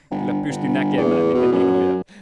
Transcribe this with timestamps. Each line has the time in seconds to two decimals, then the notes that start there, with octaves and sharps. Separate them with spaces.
0.11 G1
0.50 G1
0.97 E2
1.34 B2
1.52 F#2